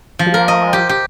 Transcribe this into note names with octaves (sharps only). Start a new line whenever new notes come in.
F3
A#4
D#5
G4
G4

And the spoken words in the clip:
прямо